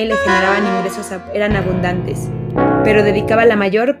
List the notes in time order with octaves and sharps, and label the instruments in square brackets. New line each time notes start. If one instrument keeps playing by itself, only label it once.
[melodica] C#5
F4 F#4 B5
G4 G5
A#3
[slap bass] G#1 B2
[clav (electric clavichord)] B1 C#4 F#4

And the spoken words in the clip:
y le generaban ingresos eran abundantes, pero dedicaba la mayor